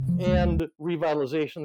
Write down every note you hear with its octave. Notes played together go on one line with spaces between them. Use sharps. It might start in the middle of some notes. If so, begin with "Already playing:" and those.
Already playing: C3
F3
E1 D2 D3 G#3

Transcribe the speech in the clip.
and revitalization.